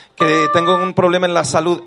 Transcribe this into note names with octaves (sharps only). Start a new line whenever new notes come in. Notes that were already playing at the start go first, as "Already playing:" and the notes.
D5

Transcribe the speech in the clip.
que tengo un problema en la salud.